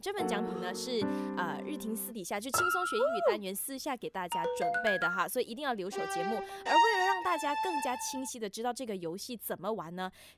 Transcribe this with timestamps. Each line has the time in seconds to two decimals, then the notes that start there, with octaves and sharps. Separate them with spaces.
0.18 F#3 A#3 A4 F#5
1.01 G3 C4 D4
2.54 E6 F6
4.32 A#5
4.44 B4
4.62 F5
4.74 F#6
4.87 G#6
5.02 F6
5.93 G4
6.68 A#5
7.24 A5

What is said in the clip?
这份奖品呢是呃日婷私底下就轻松学英语单元私下给大家准备的哈，所以一定要留守节目。而为了让大家更加清晰的知道这个游戏怎么玩呢？